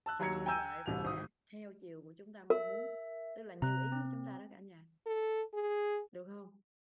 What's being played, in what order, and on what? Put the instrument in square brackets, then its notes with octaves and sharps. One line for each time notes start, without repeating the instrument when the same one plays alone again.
[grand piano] A5 E6 F#6
D#2 F#3 A#5 G#6 C#7
G5 G#5 A#5 E6 G6 D#7
E1 C2 F7
G#1 D#6
[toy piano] A#4 [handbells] E5
[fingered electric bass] C3 [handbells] A#5 F#6
[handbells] C4
[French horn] A4
G#4